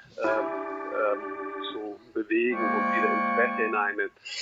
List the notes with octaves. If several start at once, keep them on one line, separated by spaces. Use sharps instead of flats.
D4 E4 G4 G#5
F3 G#3 A#3 D5 G5 C#6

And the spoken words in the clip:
äh, ähm, zu bewegen und wieder ins Bett hinein mit,